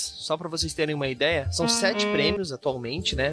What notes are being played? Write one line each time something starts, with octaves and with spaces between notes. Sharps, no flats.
A#3
G#3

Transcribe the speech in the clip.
só para vocês terem uma ideia, são sete prêmios atualmente, né?